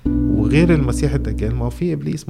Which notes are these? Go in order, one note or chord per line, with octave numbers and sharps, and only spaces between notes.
B1 B2 D4